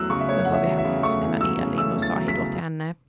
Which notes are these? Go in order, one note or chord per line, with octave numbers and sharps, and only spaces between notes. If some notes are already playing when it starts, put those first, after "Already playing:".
Already playing: E2 F#3 A3 E6 F#6
C#3 C#6
E5
A3 C#5
E2 F#5
E5
F#3
E5
C#3
A3 C#6
E2
F#3 E6
C#3
A3 E6
E2
A6
F#3
B6
C#3